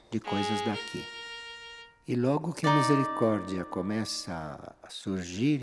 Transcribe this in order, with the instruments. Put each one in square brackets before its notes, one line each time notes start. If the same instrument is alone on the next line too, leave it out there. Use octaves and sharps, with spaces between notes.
[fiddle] G#3
A#4
[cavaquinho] D#4 D5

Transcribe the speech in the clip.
de coisas daqui. E logo que a misericórdia começa a surgir